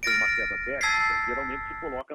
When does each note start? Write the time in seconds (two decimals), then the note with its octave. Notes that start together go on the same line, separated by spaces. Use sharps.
0.03 F6 A6 A#6 D7
0.81 A5 E6 G#6 A6 B6 C7